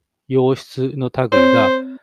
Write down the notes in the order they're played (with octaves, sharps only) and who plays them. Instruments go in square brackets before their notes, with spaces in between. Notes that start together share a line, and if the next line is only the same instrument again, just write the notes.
[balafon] C4 C#5 [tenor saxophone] C5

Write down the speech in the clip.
溶質の類が